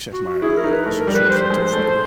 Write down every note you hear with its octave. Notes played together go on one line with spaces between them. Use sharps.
F#4
F#4
E4 G#4
A#4
D#4
B4
A3 A#4
A#4
G3
B4
G3 C5
G#3
A3